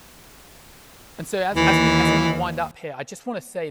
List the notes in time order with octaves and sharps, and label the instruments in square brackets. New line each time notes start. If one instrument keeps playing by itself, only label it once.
[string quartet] D#2 [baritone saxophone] E3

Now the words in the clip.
And so, as, as, we, as we wind up here, I just want to say